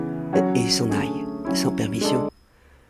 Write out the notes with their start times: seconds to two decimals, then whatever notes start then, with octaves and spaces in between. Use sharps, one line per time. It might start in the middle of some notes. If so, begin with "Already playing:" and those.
Already playing: C#3 E3 B3
0.33 F#3 C#4 F#4 C#5
0.89 D3 A3 C#4 G#4
1.45 F#3 C#4 E4
2.01 G#3 D4 A4 D5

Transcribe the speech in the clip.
et s'en aille, sans permission,